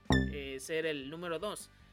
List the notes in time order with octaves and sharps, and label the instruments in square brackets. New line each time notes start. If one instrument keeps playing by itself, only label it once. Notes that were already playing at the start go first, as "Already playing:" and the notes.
[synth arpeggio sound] C2 A6